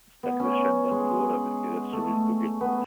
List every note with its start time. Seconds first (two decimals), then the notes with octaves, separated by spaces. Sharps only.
0.23 B3
0.40 C#4
0.91 G#3
1.93 A3
2.61 B3